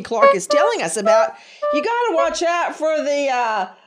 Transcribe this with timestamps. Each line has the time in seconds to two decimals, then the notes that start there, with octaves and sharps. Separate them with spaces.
0.22 C#5
0.50 D5
1.06 E5
1.63 D5
2.18 C#5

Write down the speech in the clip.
Clark is telling us about. You got to watch out for the uh,